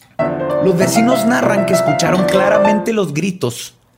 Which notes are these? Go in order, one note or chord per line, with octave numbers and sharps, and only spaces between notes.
E2 D3 F3 E5
C5
D5
C2 C3 E3 E5
F5
E5
C2 C3 F3 D5
E5
E5
F5
E2 D3 F3 E5
D5
C5
D5
D5
F3 A5